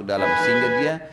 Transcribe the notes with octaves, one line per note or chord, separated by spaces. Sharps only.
B4 G#5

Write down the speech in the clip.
ke dalam. Sehingga dia